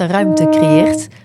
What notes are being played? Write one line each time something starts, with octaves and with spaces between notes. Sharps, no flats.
D#4